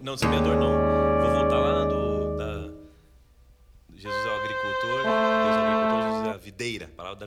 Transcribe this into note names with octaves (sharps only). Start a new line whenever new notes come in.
D#2 G#3 C#4 D5
C5
A3